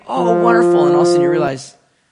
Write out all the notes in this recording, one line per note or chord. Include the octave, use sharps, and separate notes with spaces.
F3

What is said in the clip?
oh, wonderful. And all of a sudden you realize,